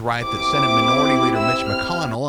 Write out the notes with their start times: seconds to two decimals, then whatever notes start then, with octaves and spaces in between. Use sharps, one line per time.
0.24 C4 E4 G4 D6
1.39 E6
1.69 F6